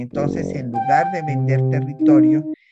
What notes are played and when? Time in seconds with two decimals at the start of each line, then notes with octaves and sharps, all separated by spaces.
0.12 F#1
0.74 G5
1.28 C3
2.00 D#4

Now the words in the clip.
Entonces, en lugar de vender territorio,